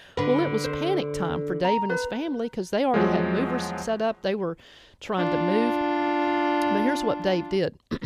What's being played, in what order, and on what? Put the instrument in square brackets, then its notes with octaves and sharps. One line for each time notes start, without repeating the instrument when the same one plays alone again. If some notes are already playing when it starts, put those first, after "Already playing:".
[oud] D3 B4
[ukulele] C5
A#5
B4
[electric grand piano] E2 F3 F#3 G#3
[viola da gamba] D4 F4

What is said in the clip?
Well, it was panic time for Dave and his family because they already had movers set up. They were trying to move. But here's what Dave did.